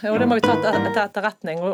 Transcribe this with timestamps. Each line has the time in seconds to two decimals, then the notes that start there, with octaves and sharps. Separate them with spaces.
0.14 G#2 E3 G3 A#3 E4
0.43 G#2 D#3 A#3 E4 B4
0.73 G#2 E3 G3 A#3 A#4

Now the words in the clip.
og Det må vi ta til etterretning.